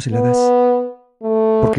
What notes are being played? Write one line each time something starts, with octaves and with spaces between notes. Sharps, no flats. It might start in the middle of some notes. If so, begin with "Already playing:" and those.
B3
A3